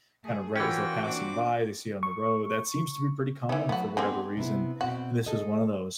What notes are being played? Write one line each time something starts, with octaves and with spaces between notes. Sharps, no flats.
A3 G#4
E3 C#4 F4 F#4 A#4 G5
A#3 C4 D4 D6
C#6
E3 B3 D#4 C#5 E5
F#3 A3 B3 F#4
D3 G#3 B3 C4
C3 B3 E4
B2 C4 F#4
G#4 A4 D#5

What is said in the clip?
kind of right as they're passing by, they see it on the road. That seems to be pretty common for whatever reason. And this was one of those.